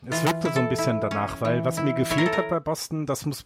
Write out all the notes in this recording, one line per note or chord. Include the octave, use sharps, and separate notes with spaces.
E3 F4
E4
A4
E4
C#4
E3
E4
E4 C#5
A#4
A4
A#4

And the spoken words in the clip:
Es wirkte so ein bisschen danach, weil was mir gefehlt hat bei Boston, das muss